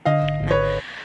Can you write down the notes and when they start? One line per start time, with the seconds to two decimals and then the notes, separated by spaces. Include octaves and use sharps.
0.05 D3 D#5 F5
0.22 G#1
0.40 G#1
0.51 B4 C#5